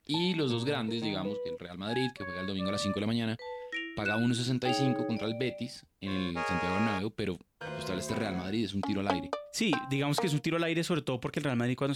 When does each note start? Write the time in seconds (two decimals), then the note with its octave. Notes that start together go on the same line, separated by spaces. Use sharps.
0.14 A5
0.50 A#2
0.88 A#4
1.02 D#3
1.25 B4
1.88 G#5
2.19 C#5
2.60 D5
3.39 B4 A5
3.72 E4 A#6 D7 F7
4.05 F#6 D#7 E7
4.65 D#4 G#4 C#5 G5 F7
5.17 D5
6.06 F4 C5 C#5
6.36 G#4 A#4 C#5 D#5 G#5
7.61 D2 D#3 A#3 F4 B4 C5
8.09 C#3 C4 F#5 B5
8.83 C#4
9.10 C#4
9.33 D5
9.73 C4
10.18 A#3